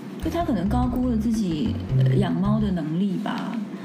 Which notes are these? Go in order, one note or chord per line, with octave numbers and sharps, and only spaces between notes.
E2
A#1
C2
D1
C#2
E4
G#3
F#2
C3
B3
C#3
D2